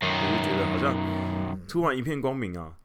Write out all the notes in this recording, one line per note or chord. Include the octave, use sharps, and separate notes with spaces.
F#2 D#3